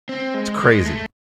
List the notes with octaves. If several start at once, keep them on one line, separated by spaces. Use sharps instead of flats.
C4
G#3
G#3
A3